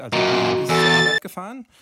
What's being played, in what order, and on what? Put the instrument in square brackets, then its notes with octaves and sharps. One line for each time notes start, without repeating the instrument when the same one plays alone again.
[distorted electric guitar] F#2 A#2 [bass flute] F#4 [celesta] D#5
[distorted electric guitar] E2 [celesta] A4 G#5 E6 [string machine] A6